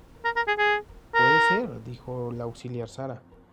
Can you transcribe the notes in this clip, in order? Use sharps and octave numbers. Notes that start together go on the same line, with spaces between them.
A#4
A#4
G#4
G#4
A#4